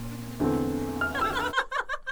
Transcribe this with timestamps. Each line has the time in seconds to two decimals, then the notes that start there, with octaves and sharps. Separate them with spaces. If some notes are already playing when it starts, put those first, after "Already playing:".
Already playing: A#2
0.40 E2 D3 A3 C4
1.01 F6
1.21 E6